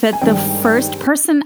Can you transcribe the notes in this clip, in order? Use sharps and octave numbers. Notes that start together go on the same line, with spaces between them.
G#5
G2 D#3 G#3 C4 G5